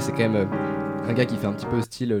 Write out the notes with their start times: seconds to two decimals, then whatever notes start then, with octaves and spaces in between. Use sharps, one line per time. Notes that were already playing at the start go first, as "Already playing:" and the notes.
Already playing: C#3 E3 G3 C#4 G#4
0.52 G2 D#3 G#3 C#4 G4
1.63 B2 A#3